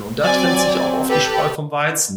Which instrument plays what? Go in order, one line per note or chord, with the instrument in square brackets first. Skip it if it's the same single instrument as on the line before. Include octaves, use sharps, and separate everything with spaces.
[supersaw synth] F#3 C4 [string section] D5 G#5
[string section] G4 B4 [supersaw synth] A4